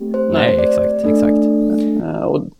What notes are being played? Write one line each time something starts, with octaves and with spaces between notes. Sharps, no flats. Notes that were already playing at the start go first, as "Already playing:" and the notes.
Already playing: A3 C4 G4
C5
C5
C5
D5
A3 D4 A4